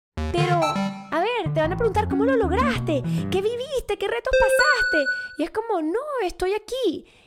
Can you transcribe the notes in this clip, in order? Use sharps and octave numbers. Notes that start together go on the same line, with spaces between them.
D#2
D3 D#3
G5 A5 E6
G3
D3
A1
F2
C#4
D#2
A#3
B2
E3
G2
C5
F#6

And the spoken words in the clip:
Pero, a ver, te van a preguntar cómo lo lograste, qué viviste, qué retos pasaste. Y es como, no, estoy aquí.